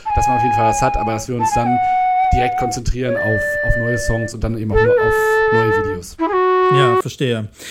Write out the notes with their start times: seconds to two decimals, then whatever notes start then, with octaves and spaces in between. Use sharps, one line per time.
0.06 A5
0.10 G#5
1.40 A5
1.51 G#5
1.62 G#5
1.66 F#5
3.06 C#5
3.16 D5
4.73 A4
4.85 B4
4.98 A4
6.19 E4
6.28 G#4
6.33 F#4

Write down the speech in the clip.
dass man auf jeden Fall was hat, aber dass wir uns dann direkt konzentrieren auf, auf neue Songs und dann eben auch nur auf neue Videos. Ja, verstehe.